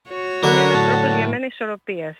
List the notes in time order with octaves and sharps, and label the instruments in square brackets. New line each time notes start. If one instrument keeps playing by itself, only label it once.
[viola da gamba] F#4 C#5
[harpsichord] D3 F#3 [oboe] E4 [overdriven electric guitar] A#4
[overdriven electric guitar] A2 [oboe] A5